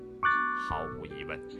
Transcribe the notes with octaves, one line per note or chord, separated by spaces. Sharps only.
C#6 D6 F#6 A6